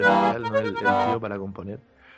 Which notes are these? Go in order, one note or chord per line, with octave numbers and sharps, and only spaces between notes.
G2 E3 G3 A#3 B4
G#4
A#4
C#5
A#4
A#4
G2 G3 B3 B4
A#4